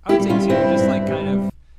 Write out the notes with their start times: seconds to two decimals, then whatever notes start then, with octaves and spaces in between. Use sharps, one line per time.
0.09 E4 G4
0.20 G3
0.29 C#4 F4
0.49 G2 C4 E4
0.79 G2
1.08 G3